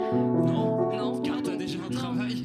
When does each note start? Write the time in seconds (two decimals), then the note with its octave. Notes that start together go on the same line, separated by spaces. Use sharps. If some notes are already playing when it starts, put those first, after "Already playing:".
Already playing: A3 F#4
0.12 B2
0.34 E3
0.56 A3
0.78 F#4
1.00 B3
1.23 D4
1.44 F#4
1.67 C2
1.89 B2
2.11 B3